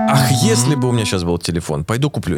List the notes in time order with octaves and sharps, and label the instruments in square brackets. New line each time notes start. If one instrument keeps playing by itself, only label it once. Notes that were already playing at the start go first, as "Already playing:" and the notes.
Already playing: [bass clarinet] A3 [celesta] F#5
[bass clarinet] B3